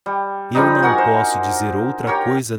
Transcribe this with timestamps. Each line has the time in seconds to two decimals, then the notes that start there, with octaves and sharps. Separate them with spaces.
0.06 G3
0.55 F3 G3 D4 D#4
0.82 F#4 A#4 F#5 G#5
0.98 C5
2.07 G4 A#4 C#5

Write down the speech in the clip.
eu não posso dizer outra coisa